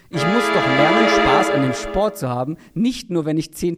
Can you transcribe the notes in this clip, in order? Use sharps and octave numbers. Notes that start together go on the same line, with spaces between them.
A3 E4 G#4 D5 F5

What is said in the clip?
Ich muss doch lernen, Spaß an dem Sport zu haben, nicht nur, wenn ich zehn